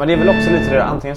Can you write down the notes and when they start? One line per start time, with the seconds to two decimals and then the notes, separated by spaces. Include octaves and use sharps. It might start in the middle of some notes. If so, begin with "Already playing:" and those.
0.14 D1 A3 A5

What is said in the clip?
men det är väl också lite det där, antingen